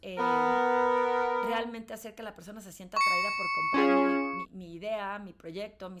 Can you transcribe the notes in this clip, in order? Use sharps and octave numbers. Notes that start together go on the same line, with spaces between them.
B3 A#4
C#6 C#7
C#4 F4 G#4